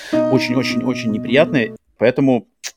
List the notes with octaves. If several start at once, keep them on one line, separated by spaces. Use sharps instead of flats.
B2 D#4 D#5
D#4
B2
B2
B2
B2
B2
A3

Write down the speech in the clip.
очень-очень-очень неприятные, поэтому